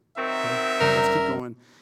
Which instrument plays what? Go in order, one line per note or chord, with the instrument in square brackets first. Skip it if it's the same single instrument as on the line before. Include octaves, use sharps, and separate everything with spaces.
[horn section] D#3 F#3 C4 [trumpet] E5 [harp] C#6
[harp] F#1 G3 A#5 [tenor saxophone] A#4